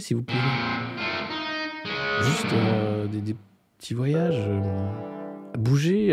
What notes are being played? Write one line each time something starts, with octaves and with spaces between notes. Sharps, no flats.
A#2 C4
A3 F4
D#4
G#3 C#4
A3 A#3
B1 G2
D3 E3 G3 B4